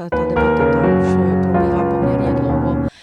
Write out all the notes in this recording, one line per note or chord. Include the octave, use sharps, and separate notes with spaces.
D#2 B4
D#2 A#4
C#3 A#4
F#2 F#4
F#2
C#3
C#2 F4
C#2 F4
B2 C#4
D#2 C#4
D#2
C#4